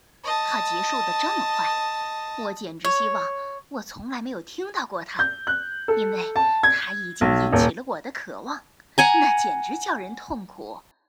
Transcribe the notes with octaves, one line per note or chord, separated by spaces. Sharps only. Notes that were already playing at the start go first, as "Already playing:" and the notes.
D#5 A5
C#5
G6
F#6
A4
A5
G#6
B1
D#1
F#5 G#5 A#5